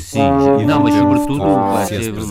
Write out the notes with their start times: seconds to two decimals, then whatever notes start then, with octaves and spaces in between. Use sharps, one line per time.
0.14 C#3
0.63 D4
1.38 G2